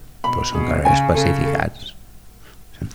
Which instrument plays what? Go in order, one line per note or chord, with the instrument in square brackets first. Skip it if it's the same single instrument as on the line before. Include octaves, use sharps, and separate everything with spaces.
[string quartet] B2 [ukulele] B5
[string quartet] B2 [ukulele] G#4
[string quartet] C#3 [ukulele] G#5
[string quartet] C#3 [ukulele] A4
[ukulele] A4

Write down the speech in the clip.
Pues són carrers pacificats.